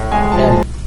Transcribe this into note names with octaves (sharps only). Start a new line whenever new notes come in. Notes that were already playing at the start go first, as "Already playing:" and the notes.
Already playing: A2
G#3 G#5
F3 A5